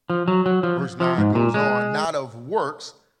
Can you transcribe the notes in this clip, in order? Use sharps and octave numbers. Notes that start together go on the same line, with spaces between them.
F3
F#3
F#3
F3
F3
G#2
A#2
G#3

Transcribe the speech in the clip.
Verse 9 goes on, not of works,